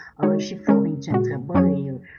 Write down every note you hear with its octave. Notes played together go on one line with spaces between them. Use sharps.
G#3 D#4 F#4 C#5
C#3 G#3 C#4 A#4
A#2 G#3 F#4
F#2 F#3 C#4 G#4 C#5